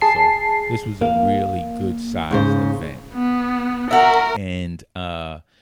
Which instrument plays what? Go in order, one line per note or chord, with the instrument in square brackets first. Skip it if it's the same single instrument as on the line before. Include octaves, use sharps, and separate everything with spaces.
[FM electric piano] G#4 A5 C7
[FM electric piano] A#3 [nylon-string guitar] F5
[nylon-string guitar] G#2 C#3 C5
[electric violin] B3
[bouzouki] F#4 E5 [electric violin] A#4